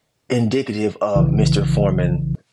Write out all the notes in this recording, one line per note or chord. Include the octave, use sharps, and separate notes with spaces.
A#1 C#3 E3